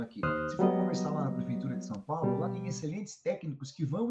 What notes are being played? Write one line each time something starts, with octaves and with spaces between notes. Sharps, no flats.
D#2 C5 D#6 F6 F#6
F#3 G3 B3 D#5
B2 G3